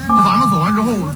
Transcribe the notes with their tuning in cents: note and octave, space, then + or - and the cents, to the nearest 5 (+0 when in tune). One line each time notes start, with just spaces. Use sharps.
G#5 +0 D6 +15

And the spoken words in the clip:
那咱们走完之后，